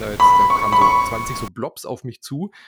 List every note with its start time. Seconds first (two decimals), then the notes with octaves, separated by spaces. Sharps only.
0.20 B5
0.50 C#6
0.72 B5
0.81 C#6